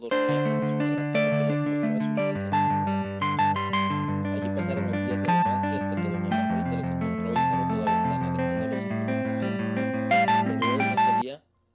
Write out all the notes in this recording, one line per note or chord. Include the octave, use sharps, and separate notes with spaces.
D4 C5
D3
A3
D3
D4
D3
A3 D5
D3
D4
D3
A3
D3
G3 D5
G2
D3 A5
G2
G3
G2
D3 C6
G2 A5
G3 C6
G2 C6
D3
G2
D4
G2
F3
G2
D4
G2
F3 A5
G2
D4
G2
F3
G2
A3 G5
F2
C3
F2
A3
F2
C3 A5
F2
A3
F2 A5
C3
F2
C4
A2
G3
A2
C4
A2
G3
A2
C4
A2
G3 F5
A2 A5
C4
A2 C6
G3 G5
A2 A5